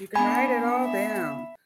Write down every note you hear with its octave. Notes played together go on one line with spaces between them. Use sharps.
A#3 B3 D4 G#5 B5
E5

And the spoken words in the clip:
You can write it all down.